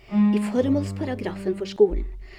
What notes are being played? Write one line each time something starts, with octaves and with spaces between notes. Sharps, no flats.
G#3
G2
G3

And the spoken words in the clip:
i formålsparagrafen for skolen,